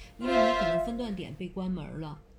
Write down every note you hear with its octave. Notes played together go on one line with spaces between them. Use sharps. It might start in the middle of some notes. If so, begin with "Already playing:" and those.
F4 C5 E5